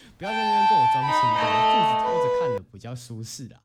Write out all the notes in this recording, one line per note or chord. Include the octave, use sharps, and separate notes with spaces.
G5 A5
D#4 B5
A3 D#5
B4